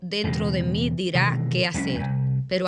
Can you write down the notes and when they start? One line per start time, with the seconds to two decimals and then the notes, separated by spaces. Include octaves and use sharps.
0.24 E1 E2 C#3 G#3
1.15 B2 D#3 E3 G#3
1.74 F1 C2 B2 C#4
1.98 C2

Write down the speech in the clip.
dentro de mí dirá qué hacer. Pero